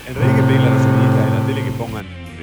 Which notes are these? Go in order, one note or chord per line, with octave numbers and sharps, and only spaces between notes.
A2 C3